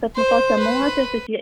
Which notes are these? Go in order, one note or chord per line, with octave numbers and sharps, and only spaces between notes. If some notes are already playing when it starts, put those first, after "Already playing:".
C5
B4